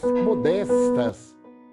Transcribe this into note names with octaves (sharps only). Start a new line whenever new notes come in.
B3
B3